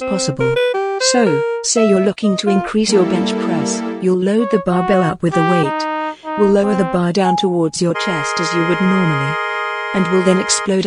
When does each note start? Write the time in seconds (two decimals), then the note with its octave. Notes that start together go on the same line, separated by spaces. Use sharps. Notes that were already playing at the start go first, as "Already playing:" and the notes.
0.01 C4
0.40 A#4
0.56 B4
0.74 G4
1.01 C5
1.26 A#4
1.76 E5
2.24 D#5
2.46 F4
2.88 G3 A#3 E4 A4
4.39 C#5
4.72 F#4
5.32 G4
5.64 D#4
6.25 D#4
6.62 C4
7.25 G#5
7.95 G#4 A#4 D#5 C6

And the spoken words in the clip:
possible. So, say you're looking to increase your bench press, you'll load the barbell up with the weight, will lower the bar down towards your chest as you would normally, and will then explode